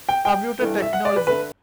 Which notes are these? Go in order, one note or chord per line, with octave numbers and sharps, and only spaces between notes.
G5
G5
G2 E3 A3
E5
F#5
D5
B4
D3 A3 B4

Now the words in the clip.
കമ്പ്യൂട്ടർ ടെക്നോളജി